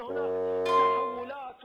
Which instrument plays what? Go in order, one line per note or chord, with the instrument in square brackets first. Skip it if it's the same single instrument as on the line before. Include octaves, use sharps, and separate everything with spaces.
[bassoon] F#2
[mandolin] F4 C6